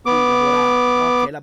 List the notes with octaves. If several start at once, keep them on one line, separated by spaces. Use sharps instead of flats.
B3 D6